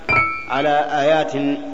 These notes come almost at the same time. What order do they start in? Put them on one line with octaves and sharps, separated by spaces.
D7 E6 C#7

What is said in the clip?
على آيات